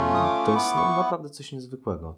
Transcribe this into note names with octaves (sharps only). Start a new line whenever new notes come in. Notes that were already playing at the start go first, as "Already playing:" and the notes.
Already playing: A3 C#4 F4
D#6
D6
C#6
B3 E4 D6
C#6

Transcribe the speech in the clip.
I to jest no, naprawdę coś niezwykłego.